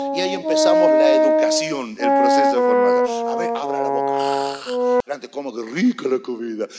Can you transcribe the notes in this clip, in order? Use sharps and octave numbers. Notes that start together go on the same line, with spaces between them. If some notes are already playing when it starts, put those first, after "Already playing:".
Already playing: C#4
D#4
C#4
B3
A#3
C#3
B3